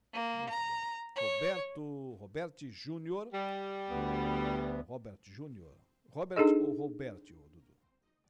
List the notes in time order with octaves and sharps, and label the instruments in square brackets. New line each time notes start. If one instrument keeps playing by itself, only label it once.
[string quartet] A#3
A#5
C#5
[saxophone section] G3
[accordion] D2 B3
[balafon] D4 D#4 G#4 A4 D#5